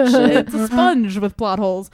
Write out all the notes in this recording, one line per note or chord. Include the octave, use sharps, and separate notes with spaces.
D3
A3
B3